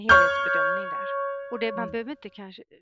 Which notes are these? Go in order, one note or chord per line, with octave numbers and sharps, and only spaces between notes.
C#5 C#6 F6 G6